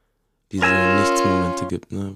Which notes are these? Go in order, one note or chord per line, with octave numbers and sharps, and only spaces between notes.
C#4 F4 A#4 G#5 E6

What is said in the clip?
diese Nichtsmomente gibt, ne?